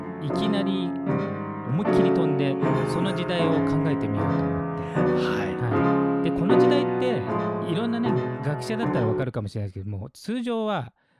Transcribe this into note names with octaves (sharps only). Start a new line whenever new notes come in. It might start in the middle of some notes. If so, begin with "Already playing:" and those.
Already playing: F#2 D3 F3 A3
F#2 C#3 F3
G#2 D#3 G3
C#3 F#3 A3 D4
D2 C3 D#3 G#3
G#2 E3 G#3 C#4 E4
E2 C#3 E3 G#3 C#4
D#2 D#3 F#3 B3 D4
C#3 F3 G#3
B2 F#3 B3 D4 F4
A2 F3 G#3
C2 B2 G#3
D2 D3 F#3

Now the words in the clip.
いきなり思いっきり飛んでその時代を考えてみようと思って、はい。はい、でこの時代っていろんなね学者だったらわかるかもしれないですけども通常は